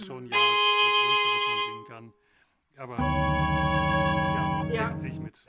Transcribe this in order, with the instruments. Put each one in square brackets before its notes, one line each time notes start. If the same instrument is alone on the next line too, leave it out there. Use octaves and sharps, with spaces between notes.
[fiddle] G#4 C6
[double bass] F#1 D#3 [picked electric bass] D2 B3 [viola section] C#5 [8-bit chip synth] G5 B5